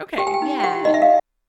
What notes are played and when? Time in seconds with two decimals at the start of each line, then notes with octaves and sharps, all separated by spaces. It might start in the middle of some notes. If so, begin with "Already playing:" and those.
0.18 G4 G5
0.27 G#5
0.34 G5
0.42 D#4
0.60 G5
0.64 G4 F#5
0.85 D#4 D#5
0.94 E5
1.02 F5